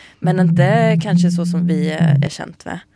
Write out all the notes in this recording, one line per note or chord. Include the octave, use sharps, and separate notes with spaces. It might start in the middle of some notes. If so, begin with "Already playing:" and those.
E3
F3
E3
C#3
E3
F3
E3
C#3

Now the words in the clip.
men ikke kanskje så som vi er, kjent med.